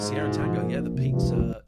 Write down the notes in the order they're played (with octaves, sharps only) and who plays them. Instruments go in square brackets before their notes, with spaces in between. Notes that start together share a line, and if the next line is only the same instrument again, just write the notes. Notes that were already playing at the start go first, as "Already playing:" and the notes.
Already playing: [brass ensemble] G#2
[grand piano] E4
B2
F3
A#3
D4
C3
[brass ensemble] G2 [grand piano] F3
[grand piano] A#3